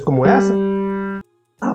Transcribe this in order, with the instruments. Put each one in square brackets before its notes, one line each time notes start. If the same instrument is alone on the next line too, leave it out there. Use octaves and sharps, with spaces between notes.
[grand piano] G3